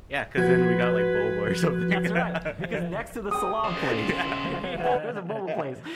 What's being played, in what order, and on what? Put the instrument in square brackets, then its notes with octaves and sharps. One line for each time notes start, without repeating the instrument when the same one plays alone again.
[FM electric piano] F3 F#4 G#6 [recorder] B4
[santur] G#4 G5 [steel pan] D#6
[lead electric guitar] C#3 C5 [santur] D5
[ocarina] B4 [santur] F#5 G#5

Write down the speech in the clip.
Yeah, because then we got like boba or something. That's right, because next to the salon place, yeah, there's a mobile place.